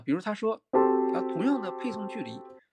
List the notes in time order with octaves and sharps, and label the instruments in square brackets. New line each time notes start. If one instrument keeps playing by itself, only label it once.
[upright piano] C4 F#4 G4 A4 A5 C6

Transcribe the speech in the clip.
比如他说啊，同样的配送距离，